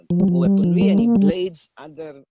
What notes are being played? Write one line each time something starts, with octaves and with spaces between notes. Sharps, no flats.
F3
G3
F3
G3
F3
G3
A#3
G3